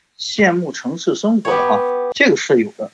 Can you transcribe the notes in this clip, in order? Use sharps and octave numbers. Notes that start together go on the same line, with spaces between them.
B3 G4 C#5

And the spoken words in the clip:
羡慕城市生活的话，这个是有的。